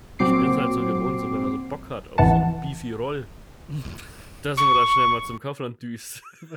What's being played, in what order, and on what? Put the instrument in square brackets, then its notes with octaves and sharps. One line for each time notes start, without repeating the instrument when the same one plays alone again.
[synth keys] A#2 F#3 C4 D6 C7
[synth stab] G#1 F2 E3 F#5 A5
[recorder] C#6